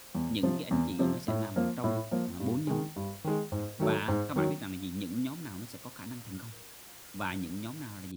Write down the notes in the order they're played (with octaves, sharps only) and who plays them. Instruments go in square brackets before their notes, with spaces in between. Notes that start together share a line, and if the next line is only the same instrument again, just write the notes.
[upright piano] E2
C3 F3
E2
C3 F3
A2
F3 A#3
A2
F3 A#3
G2
D#3 G#3
G2
D#3 G#3
G#2
D#3 F#3 A3
G#2
D#3 F#3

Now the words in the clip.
Những cái anh chị nó sẽ nằm trong à, bốn nhóm. Và các bạn biết rằng là gì? Những nhóm nào nó sẽ có khả năng thành công. Và những nhóm nào là gì?